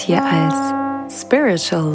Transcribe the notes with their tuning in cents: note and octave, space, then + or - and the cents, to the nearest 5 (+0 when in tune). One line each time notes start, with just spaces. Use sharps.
C#4 -20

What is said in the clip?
hier als Spiritual